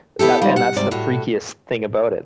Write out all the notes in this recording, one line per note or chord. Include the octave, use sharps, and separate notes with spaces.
B3 E4 G4 A4
G#2 F3 G3
F#5
G#2 C3 G3 D5
A2 F#4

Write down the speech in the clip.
That and that's the freakiest thing about it.